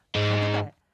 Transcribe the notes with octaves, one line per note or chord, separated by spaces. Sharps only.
G#2 G#3